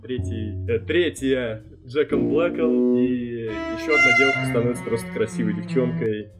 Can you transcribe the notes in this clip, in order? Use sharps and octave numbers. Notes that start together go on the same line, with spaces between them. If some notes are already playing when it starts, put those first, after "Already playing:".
F#2
A#1
B2
E4
F5
C3
F#3
F3
E3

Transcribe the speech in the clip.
третий, э, третья Джеком Блэком, и еще одна девушка становится просто красивой девчонкой.